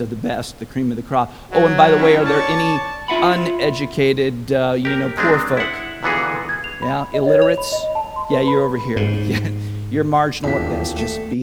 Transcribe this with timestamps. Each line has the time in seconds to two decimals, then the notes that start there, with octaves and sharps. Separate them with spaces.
1.51 F#3
1.95 C#4 E4
2.26 C#5 D5 A5 C#6
3.08 F4 E5 F#5 B5
4.85 G4 A#4
5.17 F#3 G#3 C4 D4
5.57 E4 F#5
6.03 A#2 D3 E3 B3 F#4 G#4
6.49 G#6
6.64 F7
6.82 B5
7.14 D#5
7.26 C#5
7.42 F7
7.58 B5
7.72 D#5
7.95 A5
8.16 C6
8.32 B4
8.48 B5
8.96 G#2
10.44 D#1 E2 D4 B6
10.97 A3